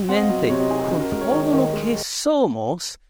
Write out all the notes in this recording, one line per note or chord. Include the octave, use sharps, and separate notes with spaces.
C4 F#5
D#5
F5
F#3
C3 C#5
D#5
D#4 G#4
G#4
C#4 F#4
A#4
G#3 A#4
C#5
D#3 C#5
D#3
G#3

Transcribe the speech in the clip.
mente, con todo lo que somos,